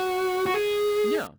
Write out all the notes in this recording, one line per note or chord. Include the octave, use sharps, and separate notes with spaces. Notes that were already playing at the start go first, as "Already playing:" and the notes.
Already playing: F#4
F#4
G#4